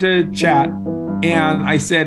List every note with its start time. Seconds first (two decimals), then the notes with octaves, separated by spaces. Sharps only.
0.18 G2
0.40 E3 B3 E4
0.63 G2
0.86 E3 B3 E4
1.07 G2
1.30 F#3 C#4
1.52 G2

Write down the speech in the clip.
to chat and I said,